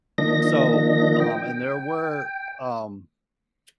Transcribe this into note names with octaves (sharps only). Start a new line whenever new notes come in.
D#3 F3 A#3 D4 D#5 A#6
G5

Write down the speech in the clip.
So, um, and there were um